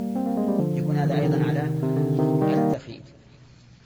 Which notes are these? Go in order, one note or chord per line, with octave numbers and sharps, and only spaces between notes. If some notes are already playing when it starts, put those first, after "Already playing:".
Already playing: G3 A#3
C4
A#3
G#3
G3
D3 F3
D#3
D3
C3 D#3
C3
D3
C3 D#3
D#3 G3
A#3